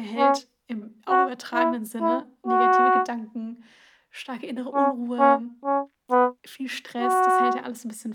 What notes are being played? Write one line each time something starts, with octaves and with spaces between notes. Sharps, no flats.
C#4
F#4
E4
E4
F#4
C#4
C#4
C#4
B3
F#4